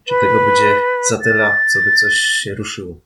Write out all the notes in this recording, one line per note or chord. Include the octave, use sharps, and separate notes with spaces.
B4
A6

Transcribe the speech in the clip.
Czy tego będzie za tyle, co by coś się ruszyło?